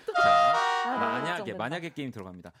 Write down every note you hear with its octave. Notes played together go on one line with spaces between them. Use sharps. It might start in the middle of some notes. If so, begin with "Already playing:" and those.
D#5 F5
F#4 G4 A#4
G#3 E4